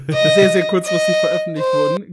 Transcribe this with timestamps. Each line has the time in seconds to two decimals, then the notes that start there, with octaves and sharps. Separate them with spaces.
0.13 D#5
0.85 D#5
1.57 C5